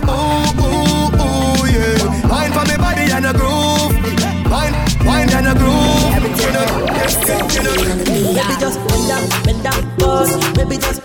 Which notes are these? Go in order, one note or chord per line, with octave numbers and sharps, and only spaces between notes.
C3
C3
A#3
C3 C4
F3
F3
G#3
G#3
G#3
G#3 B3
D#3
A#3
G#3
D#3 B3
G#3 B3
G#3 A#3
G#3 C4
D#3
C#4
G#3
G3 C4
A#3
B3
A#3
G3 B3
B2
B2
B2
A#3
G3
B2 A#3
A#3
A#3
C#3
C#3
C#3
C#3 B3
F#3
C4
F#3
C#3 C4
F#3 B3
C#3 B3
C#3 C#4
C#3
A3
B2
B2
B2
B2 C#4
B2
G#3
G#3 D4
B2
D#4
B2
B2 F#4
G#3
G#3
A#2
A#2
F#3
A#2 G4
A#2
A4
F#3
F#3
A#2
A#2
A#2
A#2
A#2
F3 F#4
F3
E4
D3
D3 E4
D3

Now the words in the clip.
ooh ooh ooh yeah. Wine for me body and a groove. You just bend down, bend down, pause. Baby just